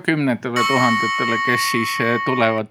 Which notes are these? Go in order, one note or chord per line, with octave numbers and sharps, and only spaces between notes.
C#6 E6 A#6 C#7 F#7